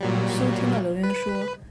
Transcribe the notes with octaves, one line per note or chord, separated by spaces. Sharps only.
A#2 F#3 G3
B4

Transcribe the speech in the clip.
苏听到留言说，